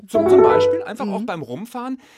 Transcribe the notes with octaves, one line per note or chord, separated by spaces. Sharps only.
E4
F#4
A4
B4